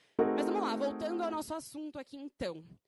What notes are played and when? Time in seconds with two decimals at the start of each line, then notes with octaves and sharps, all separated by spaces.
0.19 A3 C4 D#4 F#4 G#4 A#4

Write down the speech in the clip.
Mas vamos lá, voltando ao nosso assunto aqui então.